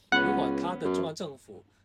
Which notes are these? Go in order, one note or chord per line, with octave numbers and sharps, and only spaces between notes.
C#2 B3 C#4 F#5
F#2